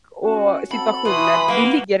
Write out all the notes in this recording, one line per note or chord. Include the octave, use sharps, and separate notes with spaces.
C#4 F#4
C4 F#4 A4 B5
B2 E3 C6 D#6
A#3 F#4 B4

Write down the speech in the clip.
och situationer, det ligger